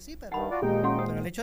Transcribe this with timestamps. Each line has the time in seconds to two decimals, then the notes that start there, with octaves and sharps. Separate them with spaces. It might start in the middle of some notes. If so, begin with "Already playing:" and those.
0.32 G2 D#3 F#5 A5 B5
0.51 F4 F#4 D5
0.62 D#2 A#2 G#3 D#4 G4 G5
0.84 C#4 F#4 F5 F#5
0.99 C5 D#6